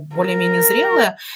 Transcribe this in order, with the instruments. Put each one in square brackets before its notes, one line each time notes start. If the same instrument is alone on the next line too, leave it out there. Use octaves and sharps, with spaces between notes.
[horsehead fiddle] A#4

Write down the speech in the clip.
более-менее зрелая,